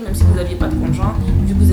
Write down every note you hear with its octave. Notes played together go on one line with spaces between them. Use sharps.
E1
F2
A#1
D#4
G1
D3
A2
F#2
F1
G3
E2